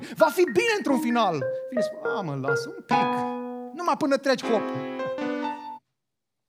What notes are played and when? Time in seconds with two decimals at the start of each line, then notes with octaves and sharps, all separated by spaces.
0.20 F6
0.48 A#6
0.68 A#6
0.90 D#4
1.10 A6
1.41 C5
1.77 D#5
2.05 A#4
2.48 A#4
2.91 B3 G#5
4.43 C4 E4 F#4 G#4
4.99 C5
5.18 B3 D4
5.42 A5 A#5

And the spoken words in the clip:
Va fi bine într-un final. Vine și spune, a mă, lasă un pic. Numai până treci hopul.